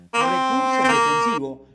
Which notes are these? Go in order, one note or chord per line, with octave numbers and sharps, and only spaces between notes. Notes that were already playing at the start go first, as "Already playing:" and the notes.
A#3
C4
C4
A#3